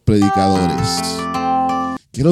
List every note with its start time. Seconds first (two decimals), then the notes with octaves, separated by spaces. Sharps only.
0.22 G4
0.55 F2
0.78 A4
0.97 A3
1.19 D5
1.34 C4
1.69 D5